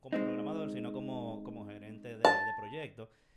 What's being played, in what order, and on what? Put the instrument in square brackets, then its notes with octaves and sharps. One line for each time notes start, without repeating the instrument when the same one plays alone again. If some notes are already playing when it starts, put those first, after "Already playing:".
[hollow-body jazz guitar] G#3 C4 D#4
[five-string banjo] A5